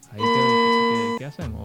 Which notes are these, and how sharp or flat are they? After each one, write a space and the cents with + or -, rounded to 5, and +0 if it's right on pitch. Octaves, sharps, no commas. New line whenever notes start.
A#3 +0 B5 +20